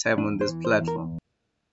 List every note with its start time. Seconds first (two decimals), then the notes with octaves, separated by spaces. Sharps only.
0.17 E2 D4
0.41 C5
0.48 E3
0.65 C5
0.80 E2
0.88 A#4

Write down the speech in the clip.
time on this platform.